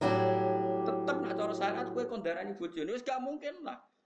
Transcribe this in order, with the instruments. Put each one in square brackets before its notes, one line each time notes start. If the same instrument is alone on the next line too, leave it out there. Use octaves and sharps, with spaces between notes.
[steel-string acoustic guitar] A2 F#3 G3 D4 G4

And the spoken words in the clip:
Tetep nak cara syariat kowe kon darani bojone wis gak mungkin lah.